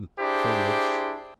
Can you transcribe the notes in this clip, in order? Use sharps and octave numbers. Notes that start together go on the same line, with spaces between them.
D4 E4 G4 G#4 C5